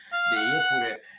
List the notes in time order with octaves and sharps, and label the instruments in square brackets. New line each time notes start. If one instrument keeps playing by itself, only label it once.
[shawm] F5
F#5
F#5